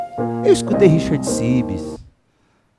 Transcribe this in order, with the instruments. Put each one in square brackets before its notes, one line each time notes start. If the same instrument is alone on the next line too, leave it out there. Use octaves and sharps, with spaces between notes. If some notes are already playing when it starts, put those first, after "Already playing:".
Already playing: [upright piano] F5
A#2 A#3
C5
C2 C3 G#3 C4 D#5
D#2 D#3 A#3 C5